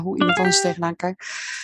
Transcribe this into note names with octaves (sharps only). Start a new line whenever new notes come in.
D4
F5
G#4
G4